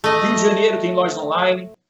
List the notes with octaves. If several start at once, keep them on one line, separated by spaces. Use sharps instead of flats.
A3 D#5